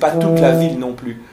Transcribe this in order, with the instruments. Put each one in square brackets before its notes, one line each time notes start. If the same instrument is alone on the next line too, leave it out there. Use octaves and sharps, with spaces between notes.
[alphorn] E3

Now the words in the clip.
pas toute la ville non plus.